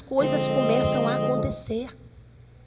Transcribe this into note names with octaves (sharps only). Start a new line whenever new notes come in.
D3 F3 G#3 C4 D#5